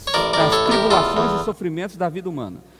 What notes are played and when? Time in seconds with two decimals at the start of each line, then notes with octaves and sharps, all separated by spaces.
0.07 C#5
0.14 A1 A#4 D5
0.33 A#4 D5
0.40 A2
0.52 A4 C#5
0.66 A1
0.71 G4 A#4
0.90 E2 F4 A4
1.17 E2